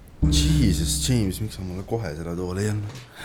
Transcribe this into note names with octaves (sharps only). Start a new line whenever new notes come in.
C2 D#3 D4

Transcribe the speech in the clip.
Jesus, James, miks sa mulle kohe seda tooli ei andnud?